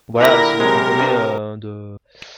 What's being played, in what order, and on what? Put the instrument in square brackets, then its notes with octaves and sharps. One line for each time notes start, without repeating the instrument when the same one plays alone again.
[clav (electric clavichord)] A#2 D3 G3 [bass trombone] E4 [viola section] A#4 [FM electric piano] A#5 B5 A#6
[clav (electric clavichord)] F#2 G#3 [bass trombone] C3
[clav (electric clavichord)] G2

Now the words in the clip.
Voilà, celui qu'on connaît Oui. euh, de.